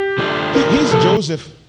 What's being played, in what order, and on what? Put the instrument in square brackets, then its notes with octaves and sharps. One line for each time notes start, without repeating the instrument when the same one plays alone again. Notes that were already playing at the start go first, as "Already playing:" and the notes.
Already playing: [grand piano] G4
[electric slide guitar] D3 A3 D4 F4
[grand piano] A#4
[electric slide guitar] C3 F3 A#3 D#4 G4 [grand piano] A4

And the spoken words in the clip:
he, he's Joseph,